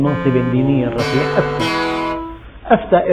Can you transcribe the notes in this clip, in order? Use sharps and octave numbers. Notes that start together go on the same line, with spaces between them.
F3
A#2
B2 D3 B3 C4
B2 E3 G#3 E4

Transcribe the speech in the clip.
منصب ديني رفيع أفتى. أفتى